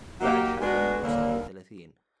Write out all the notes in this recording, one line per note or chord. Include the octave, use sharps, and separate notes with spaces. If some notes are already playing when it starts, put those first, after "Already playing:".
F#3 A#3 D#4 G4
G#3 B3 D4 F#4
D#2 D3 G3 A#3